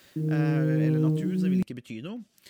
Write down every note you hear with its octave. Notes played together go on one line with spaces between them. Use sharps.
D#3
F#3